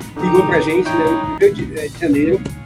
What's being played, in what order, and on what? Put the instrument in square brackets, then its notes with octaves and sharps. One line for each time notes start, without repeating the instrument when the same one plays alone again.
[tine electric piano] D3 E3 [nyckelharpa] D#4 G4
[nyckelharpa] D#4 [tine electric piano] E4 C#5 G5